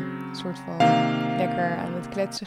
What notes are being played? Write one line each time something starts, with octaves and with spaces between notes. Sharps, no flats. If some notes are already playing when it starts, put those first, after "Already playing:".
Already playing: C#3 F#3 C4
C3 D#3 A#3 F5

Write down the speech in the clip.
soort van lekker aan het kletsen